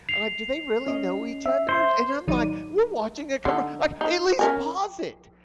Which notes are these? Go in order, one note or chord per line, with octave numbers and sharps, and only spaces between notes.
C7 F7
C#4 D#5
E5
C5
A1 D#3 F#3 D#4 D5 D#7
D3 D#4
D#4
C#4 A#4 G#5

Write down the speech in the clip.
like do they really know each other? And i'm like we're watching a commercial like at least pause it.